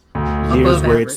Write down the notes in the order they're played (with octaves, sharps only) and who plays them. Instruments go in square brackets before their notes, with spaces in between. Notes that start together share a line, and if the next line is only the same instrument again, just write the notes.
[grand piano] D2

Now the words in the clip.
years Above where average.